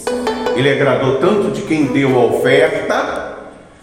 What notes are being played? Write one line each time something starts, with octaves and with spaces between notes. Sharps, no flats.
B3 B4
A4
B4
A3
B3
A4
F#4
B4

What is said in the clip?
Ele agradou tanto de quem deu a oferta,